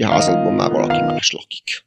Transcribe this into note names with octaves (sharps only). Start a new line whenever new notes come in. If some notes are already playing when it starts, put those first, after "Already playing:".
D#3 F5
D#5
F4 F5
F4
B3
D#3 F5